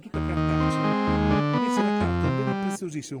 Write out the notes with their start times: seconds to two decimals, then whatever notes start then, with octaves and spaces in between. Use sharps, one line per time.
0.14 D#2
0.37 D#3
0.60 C4
0.84 G#3
1.07 D#2
1.31 D3
1.54 B3
1.77 G#3
2.00 F2
2.24 C3
2.47 G3